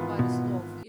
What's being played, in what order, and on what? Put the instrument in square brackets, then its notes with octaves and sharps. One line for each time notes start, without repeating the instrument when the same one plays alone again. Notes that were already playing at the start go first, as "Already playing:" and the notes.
Already playing: [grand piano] G#1 G#2 E3 B3 F4
[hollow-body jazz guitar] B2